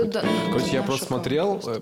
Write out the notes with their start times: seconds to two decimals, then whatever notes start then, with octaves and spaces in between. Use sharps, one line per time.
0.23 A#1 F3 A3 A#3 E4 C#5